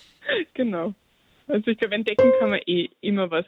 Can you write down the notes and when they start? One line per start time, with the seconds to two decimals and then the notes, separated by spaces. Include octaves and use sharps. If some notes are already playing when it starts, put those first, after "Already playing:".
2.19 C5